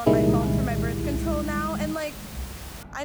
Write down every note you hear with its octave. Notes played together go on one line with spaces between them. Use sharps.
C2 A#2 D#3 G3 G#3 E4